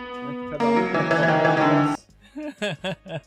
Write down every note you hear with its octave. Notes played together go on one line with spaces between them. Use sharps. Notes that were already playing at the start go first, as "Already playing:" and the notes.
Already playing: B3
A#3
F#3
E3
E3
E3
D#3
E3
D#3
D3